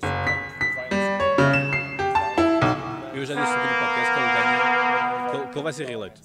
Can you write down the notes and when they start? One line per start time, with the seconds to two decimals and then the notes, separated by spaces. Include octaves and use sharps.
0.03 F#1
0.27 B6
0.61 B6
0.91 G3
1.20 C#5
1.38 C#3
1.53 E7
1.73 C7
1.99 G4
2.15 A5
2.38 E4
2.62 B1
3.37 A#3 B3